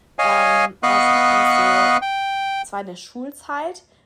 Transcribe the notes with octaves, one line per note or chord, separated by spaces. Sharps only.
C#5 D#5 F5 G#5
B3 B4 D#5 F5 C#6 F#6
G5